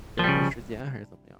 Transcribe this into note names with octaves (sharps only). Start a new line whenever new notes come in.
C#3 F3 G3